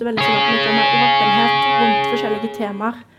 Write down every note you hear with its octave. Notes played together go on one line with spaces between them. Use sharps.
G#4 C#5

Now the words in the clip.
det er veldig synd at vi ikke har mer åpenhet rundt forskjellige temaer,